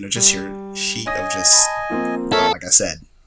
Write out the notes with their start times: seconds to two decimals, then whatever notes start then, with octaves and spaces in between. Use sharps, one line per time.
0.16 G3
1.06 C#5 D#5 G#5 D#6 A#6
1.53 A5 B5
1.90 F3 A#3 C4
2.32 A4 A#4 C#5 E5